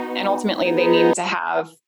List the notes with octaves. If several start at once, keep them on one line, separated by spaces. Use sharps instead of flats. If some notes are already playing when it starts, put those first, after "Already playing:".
Already playing: B3 D#4 F#4
B3 D#4 G#4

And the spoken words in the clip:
And ultimately, they need to have